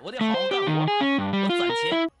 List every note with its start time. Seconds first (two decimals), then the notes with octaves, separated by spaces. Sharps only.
0.21 A3
0.34 C5
0.51 G4
0.67 D#3
0.88 G#4
1.01 C#4
1.18 G2
1.33 G3
1.50 F4
1.69 A#4
1.92 E4